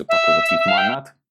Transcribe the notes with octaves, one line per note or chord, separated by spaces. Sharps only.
E5
E5
F5
G5